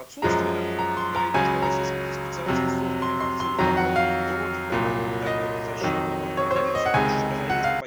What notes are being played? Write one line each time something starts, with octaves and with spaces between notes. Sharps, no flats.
F#2 F3 G#3 A#5
A#5
C6
A#5
C#2 C#3 F#3 G#5
A#5
F2 C3 F#3
C6
C6
C6
F2 D#3 F#3 A#5
F#5
F5
C2 A#2 F#3
D#5
F2 D#3 F#3
C#5
C5
C#5
D#5
F#5
C#2 C3 D#3 G#3 G#5
F#5
F5